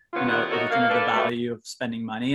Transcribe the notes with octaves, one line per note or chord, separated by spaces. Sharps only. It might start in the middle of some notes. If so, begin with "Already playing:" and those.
C3 D#3 A#3 B3 C#4 F4
D#3 G3 E4 A#4 F#5
D#4 F#4 A4 A#4 C#5 D#5
A#3 F5
D4 A4 B4
B2 A3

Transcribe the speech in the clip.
you know if you think of the value of spending money.